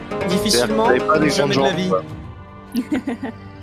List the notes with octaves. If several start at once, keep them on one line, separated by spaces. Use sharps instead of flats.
G#3 C4
G3 A#3
G#3
A#3 C#4
G#3 C4
G#3 C4
G#3
F3
G3
F3
D#3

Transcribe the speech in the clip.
Difficilement pas ou des Jamais de la vie jambes,